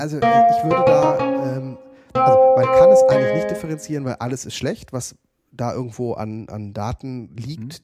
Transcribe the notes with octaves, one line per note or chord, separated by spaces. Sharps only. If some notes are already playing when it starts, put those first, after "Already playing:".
A#3
C4
C#4
D#4
C#4
C4
C4
G#3